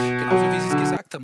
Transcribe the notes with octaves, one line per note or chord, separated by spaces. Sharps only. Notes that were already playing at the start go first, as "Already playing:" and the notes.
Already playing: B2
F#3
D3